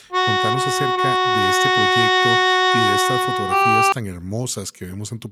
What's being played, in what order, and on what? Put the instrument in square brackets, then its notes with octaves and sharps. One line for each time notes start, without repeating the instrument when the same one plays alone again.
[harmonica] F#4
F#4
F#4
G4